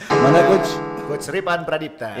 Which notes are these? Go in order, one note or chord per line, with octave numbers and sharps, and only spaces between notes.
D3 E3 G#3